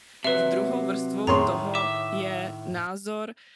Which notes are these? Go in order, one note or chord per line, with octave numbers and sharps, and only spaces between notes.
C3 F#3 B4 E5
A2 D#3 A3 G#4 C#5 A#5 C6
E5 D6